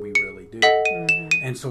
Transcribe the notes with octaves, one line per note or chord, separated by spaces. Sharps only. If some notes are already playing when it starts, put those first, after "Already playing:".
Already playing: G#4
C#7
A4 D#5 F#5 B6
D#7
E7
D#7